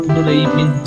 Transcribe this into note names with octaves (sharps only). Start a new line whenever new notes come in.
E4 G4
C4 E4
B3 D4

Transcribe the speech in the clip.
no leí bien, no